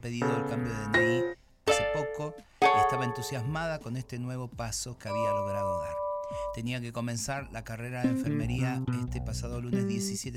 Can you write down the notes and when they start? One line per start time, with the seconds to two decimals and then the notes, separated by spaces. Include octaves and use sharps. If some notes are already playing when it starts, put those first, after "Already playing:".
0.22 C#3 B3 A4
0.94 F4 C5 A#6
1.67 A4 D5 F5
2.62 G#4 A4 C#5 F#5
5.07 D5 B5 D6
8.04 C4
8.26 D3
8.43 A#1
8.58 C3
8.88 B2
9.07 B1
9.73 G3